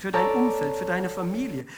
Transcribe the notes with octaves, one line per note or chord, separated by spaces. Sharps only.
A4 C#5 D5 A5 A#5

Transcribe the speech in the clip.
für dein Umfeld, für deine Familie,